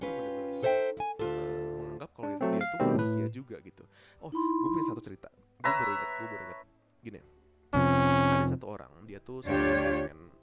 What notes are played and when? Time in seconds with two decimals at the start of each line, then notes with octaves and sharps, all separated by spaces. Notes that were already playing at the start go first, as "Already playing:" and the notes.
0.01 C#4 F4 G4 B4
0.62 D#4 A4 C5 C#5 E5 G5
0.97 E4 G#5
1.19 D2 F3 F4 G4 A4
2.23 D4
2.41 F#3 A3 C4
2.61 F5
2.80 B2 D#3 G3 A3 C4
2.95 A2 B4
4.32 D#4 E4 B5 C6
5.64 B4 C#5 E5 A#5
7.74 F2 C3 F3 C#4
9.46 D2 D4 F4 G4 C#5